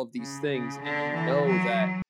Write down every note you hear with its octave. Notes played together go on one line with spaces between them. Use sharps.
C#3
C#3
D3
E3
F#3